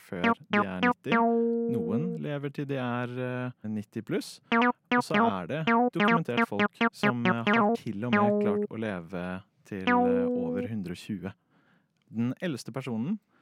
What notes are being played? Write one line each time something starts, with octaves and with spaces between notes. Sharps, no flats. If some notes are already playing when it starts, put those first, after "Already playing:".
A#3
G#3
B3
A#3
A#3
B3
B3
G#3
A#3
A#3
B3
G#3
A#3
A#3
G#3
A#3
G#3
F#3
G#3
A#3
G#3
A#3
G#3
B3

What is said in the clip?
før de er 90. Noen lever til de er eh, 90 pluss. Og så er det dokumentert folk som eh, har til og med klart å leve til eh, over 120. Den eldste personen